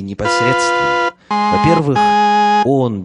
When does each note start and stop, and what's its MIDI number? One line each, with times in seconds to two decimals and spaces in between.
0.25 1.08 65
0.25 1.08 71
1.31 1.78 56
1.31 1.78 84
1.96 2.62 56
1.96 2.62 68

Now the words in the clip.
непосредственно. Во-первых, он